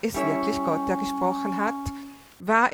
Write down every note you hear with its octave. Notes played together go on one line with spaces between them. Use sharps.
G3 C#4 E4 C#5